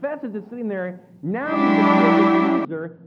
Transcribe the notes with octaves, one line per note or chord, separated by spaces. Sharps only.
F#3 G#3 D4 E4 G4